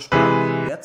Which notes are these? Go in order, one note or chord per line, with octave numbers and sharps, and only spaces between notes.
C3 E3 G#3 B4